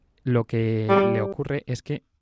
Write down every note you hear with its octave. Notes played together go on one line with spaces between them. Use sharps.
G3